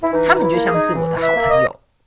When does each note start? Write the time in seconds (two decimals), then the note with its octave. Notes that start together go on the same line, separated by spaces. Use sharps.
0.03 E4
0.13 E3 D#4
0.34 E3
0.41 E4
0.54 A#3
0.67 G#4
0.74 D#4
0.95 E3
1.16 E3
1.23 E5
1.36 A#3
1.50 D#5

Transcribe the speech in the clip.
他们就像是我的好朋友。